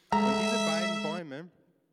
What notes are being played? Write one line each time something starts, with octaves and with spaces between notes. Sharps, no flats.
G#3 A4 E5 A#5